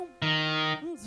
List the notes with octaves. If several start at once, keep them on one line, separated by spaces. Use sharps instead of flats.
D#3